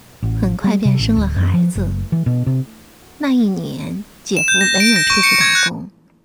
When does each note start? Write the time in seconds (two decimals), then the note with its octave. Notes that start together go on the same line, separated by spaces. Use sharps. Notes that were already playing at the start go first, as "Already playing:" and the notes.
0.23 A1
0.64 G3
0.85 C3
0.99 A1
1.16 D1
1.36 F#2
1.54 F3
1.75 F#1
2.12 E3
2.26 B2
2.47 C3
4.37 E7
4.48 G6
4.61 A#6
4.80 D7
4.96 A#6
5.10 C#6
5.23 C#7
5.41 G#6
5.55 F#6